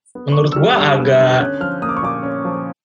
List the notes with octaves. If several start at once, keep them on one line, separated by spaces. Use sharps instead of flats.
B3
C#6
D3 D6
E6
G3 F6
D#6
G2 E6
B3
D3
G6
C#4 F#6
F3 F6
A#3 D#6
D6
C#6
A#2 D6
C#4
F3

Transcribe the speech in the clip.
menurut gua agak